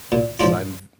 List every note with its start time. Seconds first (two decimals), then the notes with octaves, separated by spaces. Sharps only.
0.12 A#2
0.39 F3 G#3 D4 F4